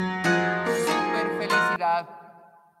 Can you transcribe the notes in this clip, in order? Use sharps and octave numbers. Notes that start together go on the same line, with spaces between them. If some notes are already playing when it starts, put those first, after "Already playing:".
Already playing: F#3
F3 G#4 D#5 F#5
A#3
D#4 G#4 D#5 G#5
F4 A#4 D#5 F#5